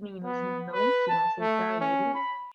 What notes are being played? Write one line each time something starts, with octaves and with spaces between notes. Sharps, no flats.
B3
B4
A5
A3
C#4
B5